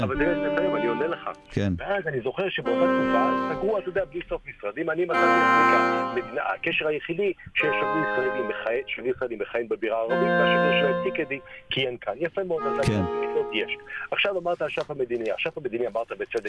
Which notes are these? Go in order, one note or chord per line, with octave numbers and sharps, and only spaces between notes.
D#3 G3 D4
A#2 G3 C4
A#2 G3 C4 F4
G#3 D#4 G#4 C5
F3 A#3 F4 C5
A#3 F4 G#4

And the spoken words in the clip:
כן, אבל תראה, אני מסיים, אני עונה לך. כן. ואז אני זוכר שבאותה תקופה סגרו, אתה יודע, בלי סוף משרדים. אני מצאתי עצמי כמדינה, הקשר היחידי שיש שגריר ישראלי מכהן, שגריר ישראלי מכהן בבירה הערבית, והשגריר שלהם טיקדי כיהן כאן. יפה מאוד, אז כן. אני לא יש. עכשיו אמרת האשף המדיני, האשף המדיני אמרת בצדק.